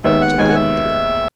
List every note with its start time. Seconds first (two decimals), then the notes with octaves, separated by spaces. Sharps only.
0.04 D#2 D#3 G#3 B3 E5
0.21 F#5
0.38 D#2 D#3 G#3 B3 G#5
0.49 F#5
0.55 E5